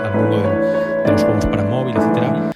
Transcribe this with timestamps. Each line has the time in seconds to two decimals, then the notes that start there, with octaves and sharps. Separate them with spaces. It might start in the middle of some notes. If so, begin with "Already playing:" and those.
Already playing: G#2 A3 B4 C#5
0.14 G#2 E3 A3 D4 B4
0.44 C#5
0.74 C#5
1.05 G#2 E3 A3 D4 D5
1.95 G#2 E3 A3 D4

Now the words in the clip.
al mundo del- de los juegos para móvil, etcétera. Ujú.